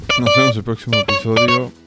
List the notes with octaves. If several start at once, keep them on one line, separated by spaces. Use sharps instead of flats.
D5
D5
D5
C#5
D5
C#5